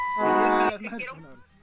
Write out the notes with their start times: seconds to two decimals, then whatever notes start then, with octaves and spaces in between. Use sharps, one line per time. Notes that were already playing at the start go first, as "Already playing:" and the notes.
Already playing: B5
0.18 G#3 B3 D#4 F#4